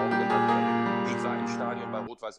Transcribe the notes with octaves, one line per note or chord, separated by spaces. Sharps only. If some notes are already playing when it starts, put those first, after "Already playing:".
Already playing: A#2 A#3 G4 G#4
G3 G4
A#2 G#4
A#3 G#4
A#2
G3
A#2
A#3
A#2
G3
A#2